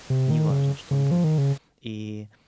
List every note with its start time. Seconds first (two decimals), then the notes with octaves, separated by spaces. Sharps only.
0.10 C3
0.30 D#3
0.50 C#3
0.91 C#3
1.11 F3
1.24 D#3
1.38 C#3